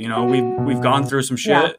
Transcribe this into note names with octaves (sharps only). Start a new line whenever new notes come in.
F#4
B2